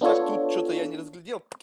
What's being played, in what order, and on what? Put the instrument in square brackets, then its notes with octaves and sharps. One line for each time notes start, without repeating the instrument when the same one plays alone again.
[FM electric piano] B3 D4 F4 A4 C#5